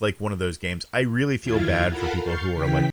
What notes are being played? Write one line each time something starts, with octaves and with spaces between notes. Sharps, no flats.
D#2 E4 F4 F6 G#6 A6
F4 A4 A#4 F#5 B5
C#6 F6 G6 A6 C7
C#3 E3 G5 B6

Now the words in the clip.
like one of those games. I really feel bad for people who are like